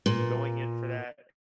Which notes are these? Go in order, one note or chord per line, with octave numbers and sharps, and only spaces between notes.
A#2